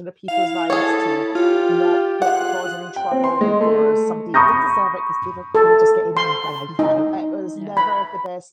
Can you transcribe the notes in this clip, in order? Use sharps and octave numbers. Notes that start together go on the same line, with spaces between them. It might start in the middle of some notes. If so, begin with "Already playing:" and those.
E4 F5
G#4 A4 C#5
F4 G4
F4 G#4 F#5 F#6
G5
C4
C6
G#3
A3
B5 C#6 D#6 G6 A#6
A4
C6
D#4
B5